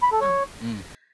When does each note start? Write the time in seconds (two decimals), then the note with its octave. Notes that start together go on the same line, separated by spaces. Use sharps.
0.03 B5
0.12 A4
0.21 C#5